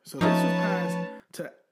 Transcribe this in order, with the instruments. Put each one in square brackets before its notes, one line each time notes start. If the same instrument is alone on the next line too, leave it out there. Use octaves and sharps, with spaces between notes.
[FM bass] F3 [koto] A3 C#4 D#4 [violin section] B4 C#5 A5